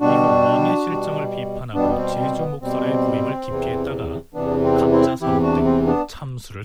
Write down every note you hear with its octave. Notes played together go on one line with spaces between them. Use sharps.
B2 G3 D4 F#4
B2 G3
B2 G3 B3 D4
B3
C4
C4
B3
B2 G3 C4
E2 C3 E3
E2 C3 E3 B3 D4
C4
C4 E4
E2 C3 E3 E4 G4
D4 F#4
C4
B3 D4